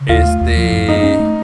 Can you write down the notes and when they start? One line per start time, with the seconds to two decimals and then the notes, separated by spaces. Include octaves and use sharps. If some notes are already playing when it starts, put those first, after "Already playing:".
Already playing: C#3
0.09 D#2 F4
0.25 A3
0.41 D#2
0.57 F3
0.72 F#2
0.88 A#3 D#4
1.03 C#4
1.19 A3